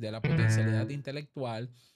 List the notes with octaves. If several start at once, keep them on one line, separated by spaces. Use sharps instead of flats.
D3
E3
A2